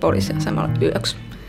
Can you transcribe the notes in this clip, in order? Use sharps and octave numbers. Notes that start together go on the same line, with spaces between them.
G2
D#3
D#3
A#2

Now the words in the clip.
poliisiasemalla yöksi.